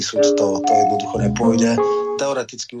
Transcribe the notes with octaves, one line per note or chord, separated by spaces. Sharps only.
D4 G#4 D5
F5 F#5
C#2 B2 G#3
A#3 C5
G#4 C#6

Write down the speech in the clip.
súd, to, to jednoducho nepôjde. Teoreticky